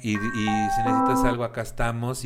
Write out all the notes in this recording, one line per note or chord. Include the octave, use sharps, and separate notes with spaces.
C#6 G6 A#6
G5
C4 B4 B5 C#6 E6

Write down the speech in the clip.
Y, y si necesitas algo, acá estamos.